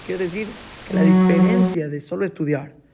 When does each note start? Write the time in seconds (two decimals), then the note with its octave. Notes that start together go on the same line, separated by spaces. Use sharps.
0.91 F#3